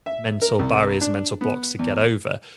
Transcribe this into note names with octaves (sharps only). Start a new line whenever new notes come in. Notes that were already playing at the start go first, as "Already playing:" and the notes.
E5
A#4
C2
D4
B3
E2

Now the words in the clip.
mental barriers and mental blocks to get over.